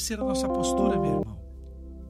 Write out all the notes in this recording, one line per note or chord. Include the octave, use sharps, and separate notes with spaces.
C4
F4
G3
D#3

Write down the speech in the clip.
ser a nossa postura, meu irmão?